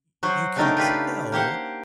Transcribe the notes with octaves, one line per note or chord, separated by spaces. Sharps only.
F#3 F#4 C5
C#3 A3 D4 D#4 A#4 G5
F4 G4 B4
A#3 G4 C5 F#5